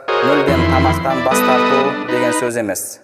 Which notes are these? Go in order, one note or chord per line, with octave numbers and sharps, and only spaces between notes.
F#4 G#4 A#4 C5 C#5 D#5
F2 D#3 E3 E4 B5 C6
E4 D5
G3 B3 A4 B4 D#5 D#6
D4
D#4 B4